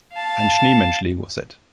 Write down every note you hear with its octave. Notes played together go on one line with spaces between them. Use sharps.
F5 A5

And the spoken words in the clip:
Ein Schneemensch-Lego-Set.